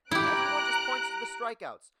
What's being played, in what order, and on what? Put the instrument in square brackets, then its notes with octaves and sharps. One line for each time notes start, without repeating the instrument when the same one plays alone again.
[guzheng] E4 G4 [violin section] A#5 F#6 D7